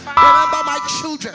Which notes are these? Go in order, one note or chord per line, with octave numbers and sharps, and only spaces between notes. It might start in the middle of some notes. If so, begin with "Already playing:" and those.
B5 D6 E6